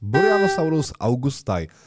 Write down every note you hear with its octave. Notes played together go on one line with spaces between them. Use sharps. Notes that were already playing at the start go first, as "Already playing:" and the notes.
G4